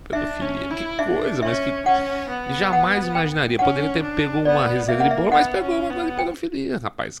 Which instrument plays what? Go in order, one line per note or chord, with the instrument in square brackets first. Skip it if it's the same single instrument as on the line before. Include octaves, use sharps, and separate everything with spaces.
[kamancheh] D4 [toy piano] E5
[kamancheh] C#4
E4
[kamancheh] D4 [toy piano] E5
[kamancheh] C#4 [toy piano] E5
[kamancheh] C#4 [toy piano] F#5
[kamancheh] B3
[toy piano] F#5
G5
[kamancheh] C#4 [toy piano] F#5
[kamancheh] D4
[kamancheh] B3 [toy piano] D5
[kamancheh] A#3 [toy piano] E5
[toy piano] F#5
E5
[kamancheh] B3 [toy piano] F#5
[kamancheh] C#4
B3
[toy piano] G5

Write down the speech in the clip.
pedofilia. Que coisa, mas que jamais imaginaria. Poderia ter pego uma receita de bolo, mas pegou uma coisa de pedofilia, rapaz.